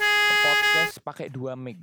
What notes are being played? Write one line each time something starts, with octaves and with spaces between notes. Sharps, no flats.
G#4
G#4